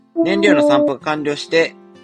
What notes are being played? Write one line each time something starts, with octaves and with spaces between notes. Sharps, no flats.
E4
D4